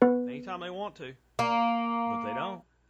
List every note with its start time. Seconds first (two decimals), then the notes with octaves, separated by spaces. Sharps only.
0.02 B3 B4
1.39 A#3